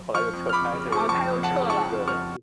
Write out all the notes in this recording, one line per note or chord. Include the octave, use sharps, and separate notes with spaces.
F3 C#6 F6
F2
F6
F2 B5 D6
C#3
F3 C#6
D6
A5 C#6
F2
F2
F#5 A5
C#3
F3 A5 C#6
F2
F2 C#6 F6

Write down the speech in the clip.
后来就撤拍这个，然后他又撤了，对，